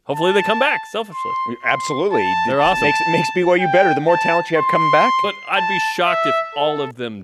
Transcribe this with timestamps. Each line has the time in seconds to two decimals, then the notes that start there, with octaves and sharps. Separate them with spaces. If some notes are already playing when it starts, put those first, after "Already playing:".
0.14 A5
1.13 C6
1.63 C6
2.12 A5
2.60 A5
3.60 G5
4.08 A5
4.58 C6
5.57 A5
6.06 E5
6.55 A4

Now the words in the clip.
Hopefully they come back. Selfishly, absolutely, they're awesome. Makes makes BYU better. The more talent you have coming back, but I'd be shocked if all of them